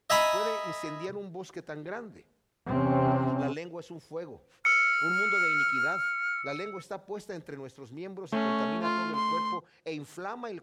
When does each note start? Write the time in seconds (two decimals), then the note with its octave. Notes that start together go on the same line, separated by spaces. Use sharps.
0.10 D#5 E5 G#5 A#5 B5 D#6
2.69 E2 C3 C4 C#4
4.65 E6 F6 C#7
8.32 A3 C#4
8.83 F4
9.16 C6